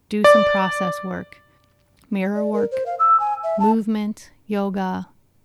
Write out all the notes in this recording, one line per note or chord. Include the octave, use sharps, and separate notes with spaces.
D5
D5
A#4
C5
F5
E6
G#5
E5
A5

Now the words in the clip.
Do some process work. Mirror work. Movement, yoga,